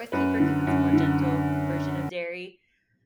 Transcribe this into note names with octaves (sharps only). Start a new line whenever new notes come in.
F#2 B4
D3
F#2
D3